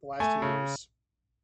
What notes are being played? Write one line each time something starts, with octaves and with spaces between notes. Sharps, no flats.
A3 G#5
C#3